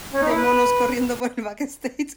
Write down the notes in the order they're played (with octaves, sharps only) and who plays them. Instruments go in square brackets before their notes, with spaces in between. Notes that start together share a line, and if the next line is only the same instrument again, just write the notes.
[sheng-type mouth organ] C#4
D#4
E4
B4